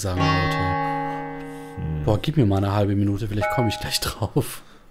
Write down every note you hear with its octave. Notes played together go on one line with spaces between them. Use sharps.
D#3 C#4
D#5 G#5 E6 F#6 C#7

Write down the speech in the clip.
sagen wollte? Hm. Boah, gib mir mal eine halbe Minute, vielleicht komme ich gleich drauf.